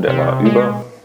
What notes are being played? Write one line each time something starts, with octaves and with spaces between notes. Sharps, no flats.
C3
G#3